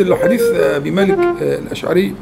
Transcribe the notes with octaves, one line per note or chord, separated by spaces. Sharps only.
A#4
C5
A#4
G#4
G4
G4
F4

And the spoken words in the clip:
اللي حديث أبي مالك الأشعري